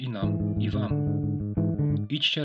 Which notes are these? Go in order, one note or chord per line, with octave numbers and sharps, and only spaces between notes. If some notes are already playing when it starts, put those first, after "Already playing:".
G#2 E3
G#2
G#2
G#2
G#2 D3
G#2
G#2
G#2
G#2 E3
G#2
D3
G#2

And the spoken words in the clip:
i nam, i wam. Idźcie